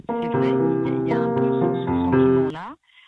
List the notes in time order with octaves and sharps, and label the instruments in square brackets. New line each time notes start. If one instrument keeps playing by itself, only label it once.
[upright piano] A#3
C3
E3
C3
A#3
C3
F3
F2
C3